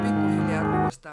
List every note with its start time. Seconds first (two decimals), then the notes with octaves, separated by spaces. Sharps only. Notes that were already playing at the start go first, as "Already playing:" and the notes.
Already playing: G#2 F4
0.16 D#3
0.38 D#2
0.51 A#4
0.61 D#2 G#4
0.73 F#4